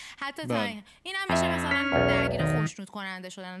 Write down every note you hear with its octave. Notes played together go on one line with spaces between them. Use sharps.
F2 E5
C#4 F6 B6
B1 E2
D#3